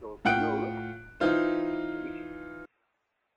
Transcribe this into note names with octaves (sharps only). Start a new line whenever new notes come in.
A2 F4 F#5 G5 F#6 D7
E3 D#4 F4 C5